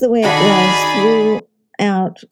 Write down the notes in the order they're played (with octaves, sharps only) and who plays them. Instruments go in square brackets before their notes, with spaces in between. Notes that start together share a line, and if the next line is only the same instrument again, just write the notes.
[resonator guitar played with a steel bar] D#3 F#4 A4 [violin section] D#4 B5 [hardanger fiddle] G#4 D5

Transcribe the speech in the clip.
the way it was throughout